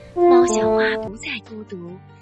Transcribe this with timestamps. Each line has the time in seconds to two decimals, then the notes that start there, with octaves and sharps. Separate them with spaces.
0.17 F4
0.50 A3